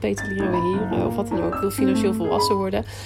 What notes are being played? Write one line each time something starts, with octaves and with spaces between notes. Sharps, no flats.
A6
A1
B5
F#1
A#2
A#3
E2
E6
C4
A3
G#4
B5